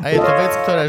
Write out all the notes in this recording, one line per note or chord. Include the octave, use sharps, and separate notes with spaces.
F4 A4 C#5 D#5 F5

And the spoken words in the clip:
A je to vec, ktorá